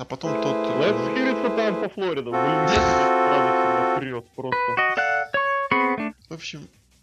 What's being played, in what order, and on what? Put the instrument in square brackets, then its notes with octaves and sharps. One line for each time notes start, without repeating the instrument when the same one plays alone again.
[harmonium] A3 E4 G#4 B4 C5 E5
[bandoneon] C4 F4 F#4 A4
[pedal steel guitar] B4
F#4 D#5
A4 D5 F5 F#5 F#6
C#5 C#6
B3 C4 G#4 B5 C#6
A3 D4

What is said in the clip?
А потом тот... Let's hear it там по Флорида. Блин, как мне фраза всегда прет просто. В общем...